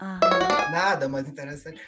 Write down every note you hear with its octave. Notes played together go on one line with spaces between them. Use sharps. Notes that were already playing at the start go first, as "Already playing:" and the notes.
E5
C#5
F#4
D4
G#5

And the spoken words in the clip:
Uhum. Nada mais interessante.